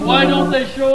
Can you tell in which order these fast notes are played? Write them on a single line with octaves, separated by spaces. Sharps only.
D4 F3 F#4